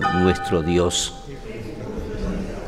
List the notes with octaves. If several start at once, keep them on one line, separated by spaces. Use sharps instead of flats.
G5 D#6 F#6 A6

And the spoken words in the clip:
nuestro Dios.